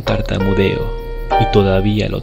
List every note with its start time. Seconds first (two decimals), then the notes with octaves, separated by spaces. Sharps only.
0.07 C5 C#5
0.40 A#4
1.31 D#4 G4 A#4 D5 G5